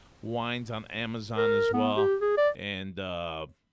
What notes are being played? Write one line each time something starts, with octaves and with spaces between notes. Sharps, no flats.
A#4
B3
G4
G#4
D5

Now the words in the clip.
wines on Amazon as well. And uh,